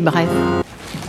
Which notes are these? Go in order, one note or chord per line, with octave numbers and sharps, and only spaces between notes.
C3
F#2 D#3 F3 G#3 C4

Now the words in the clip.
bref.